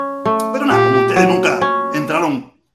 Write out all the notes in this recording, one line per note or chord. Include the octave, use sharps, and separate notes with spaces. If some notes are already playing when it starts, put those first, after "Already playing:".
Already playing: C#4
A3
A#2 G4
F#3
C#4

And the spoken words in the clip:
Pero nada, como ustedes nunca entraron